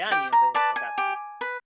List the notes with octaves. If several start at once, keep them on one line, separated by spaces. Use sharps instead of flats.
G4 G5
A#5
B4 D5 A5
G#5
G4
B4